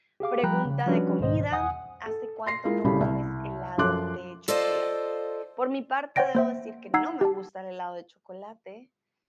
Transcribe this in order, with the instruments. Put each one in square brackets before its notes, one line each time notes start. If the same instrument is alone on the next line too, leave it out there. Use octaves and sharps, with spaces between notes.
[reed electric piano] G4 G#4 F5 D6
F3 G3 G5 A#5 B5 F#6
C#3
F3 G3 C#4 D4 F#4 B4
C2 G#2 B2 D#3 C5 D#5
E2 F#5 G#5 D#6
[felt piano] A4
C6 A#6 C7
G#3 E4 F4 A#4
C2 A2 C#3 G3 A3 B5
C2
F#2 F3 A4 C6 D6 F#6
[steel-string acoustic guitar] F4 A4 C5 D5 D#5 F5
[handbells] C5 C#5 F#5 G5 A#6 D7
A#3 C5 E5
D#4 F#5 A#5 E6 G#6 C7
G4 A5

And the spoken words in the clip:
pregunta de comida. ¿Hace cuánto no comes helado de chocolate? Por mi parte, debo decir que no me gusta el helado de chocolate.